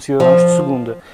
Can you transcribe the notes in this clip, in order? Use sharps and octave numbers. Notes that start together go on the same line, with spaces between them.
F3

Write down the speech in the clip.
cidadãos de segunda.